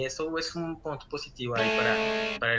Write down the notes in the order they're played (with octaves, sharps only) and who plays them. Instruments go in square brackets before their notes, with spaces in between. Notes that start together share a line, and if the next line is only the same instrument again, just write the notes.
[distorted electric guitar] G#3 C#4 [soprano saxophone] A3